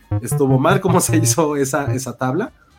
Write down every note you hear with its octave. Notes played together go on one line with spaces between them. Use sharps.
G#2
D3
C#3
C#3
B2
A#2
A#2